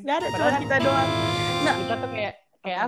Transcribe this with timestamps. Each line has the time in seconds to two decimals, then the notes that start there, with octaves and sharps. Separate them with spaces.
0.20 G#1 E2 A#2 A#5
0.79 E4 F4 D6
1.48 C4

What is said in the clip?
Nggak ada, cuma kita doang. kita tuh kayak kayak Apa?